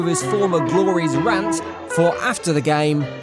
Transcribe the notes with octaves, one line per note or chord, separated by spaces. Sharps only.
F#4
E4
B4